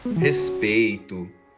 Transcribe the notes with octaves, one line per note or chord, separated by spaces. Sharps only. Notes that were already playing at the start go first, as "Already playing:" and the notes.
B3
G#3
E3
F#4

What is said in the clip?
respeito,